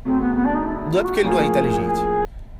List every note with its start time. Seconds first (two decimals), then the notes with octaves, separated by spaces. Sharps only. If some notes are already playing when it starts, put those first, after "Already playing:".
0.05 F#2 C#3 F#3 A3 C4
0.21 B3
0.35 B3
0.45 D4
0.54 D#4
0.66 E4
0.95 F4
1.04 F#4
1.15 G4
1.24 A2 F3 A#3 C#4 F4 G#4
1.83 G#4